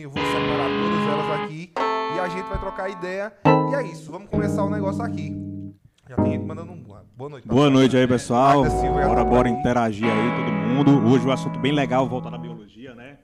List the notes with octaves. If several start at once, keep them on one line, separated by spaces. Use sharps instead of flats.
G#3 B4
C3 A3
D#3 C4 A4 A5 B5
G2 D#3 G#3
G2 B2 G#3 D#4
A1 D#2 B2 F#5
E3 G#3 C#4 E4